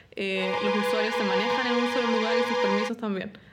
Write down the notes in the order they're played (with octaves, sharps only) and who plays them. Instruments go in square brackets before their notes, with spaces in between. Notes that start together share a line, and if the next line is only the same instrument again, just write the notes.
[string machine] B4 G#5 A#5 C6 D6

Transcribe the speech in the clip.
eh, los usuarios se manejan en un solo lugar y sus permisos también.